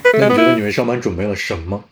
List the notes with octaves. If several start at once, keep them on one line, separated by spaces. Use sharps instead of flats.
B4
A3
G#3
B3
E4